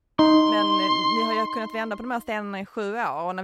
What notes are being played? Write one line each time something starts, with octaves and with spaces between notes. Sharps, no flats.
D#4 C6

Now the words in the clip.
men ni har ju kunnat vända på de här stenarna i sju år och när